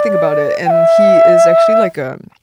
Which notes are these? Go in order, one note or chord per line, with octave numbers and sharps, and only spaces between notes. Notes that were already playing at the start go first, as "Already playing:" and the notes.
Already playing: D5
G5
E5